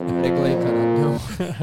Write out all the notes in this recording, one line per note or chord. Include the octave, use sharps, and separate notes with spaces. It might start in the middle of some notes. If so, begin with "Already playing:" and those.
Already playing: F2
A#2